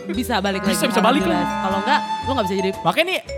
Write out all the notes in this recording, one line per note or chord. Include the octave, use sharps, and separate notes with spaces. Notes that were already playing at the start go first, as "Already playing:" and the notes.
G#3
A5